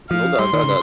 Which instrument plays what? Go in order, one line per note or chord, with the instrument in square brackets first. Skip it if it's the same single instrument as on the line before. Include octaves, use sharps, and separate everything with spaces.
[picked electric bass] F3 [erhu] F5
[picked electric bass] G3 [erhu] C6
[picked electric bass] D#3
C#3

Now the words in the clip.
Ну да, да, да.